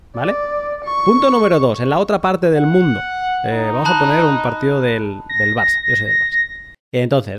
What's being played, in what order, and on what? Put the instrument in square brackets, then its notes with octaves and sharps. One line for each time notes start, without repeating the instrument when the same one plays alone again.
[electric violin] D5
C#6
[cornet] F#5
D#4
[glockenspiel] A5 B5 F#6
[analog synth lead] A#6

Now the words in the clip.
¿vale? Punto número dos, en la otra parte del mundo, eh, vamos a poner un partido del, del, Barça, yo soy del Barça. Entonces,